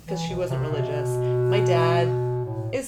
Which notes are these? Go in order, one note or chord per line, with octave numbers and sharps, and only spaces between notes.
E3
B2
C3
B2
A2